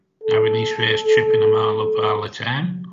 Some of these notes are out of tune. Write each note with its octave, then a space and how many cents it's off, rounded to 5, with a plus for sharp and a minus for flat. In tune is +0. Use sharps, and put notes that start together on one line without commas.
A4 -15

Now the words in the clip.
having his face tripping them all up all the time.